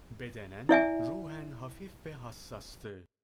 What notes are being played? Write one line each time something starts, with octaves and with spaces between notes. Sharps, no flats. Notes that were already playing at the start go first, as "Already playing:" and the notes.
E4 D5 E5 G#5